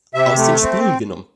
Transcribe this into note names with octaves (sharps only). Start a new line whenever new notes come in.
C3 E5
A3
C4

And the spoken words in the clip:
aus den Spielen genommen.